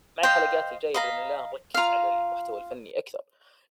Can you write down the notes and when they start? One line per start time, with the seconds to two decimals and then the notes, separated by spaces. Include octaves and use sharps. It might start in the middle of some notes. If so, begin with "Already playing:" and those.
0.23 C5 D#5 F5 G5
0.94 D#5 F5 A#5 B5
1.75 F4 F5 A#5 F6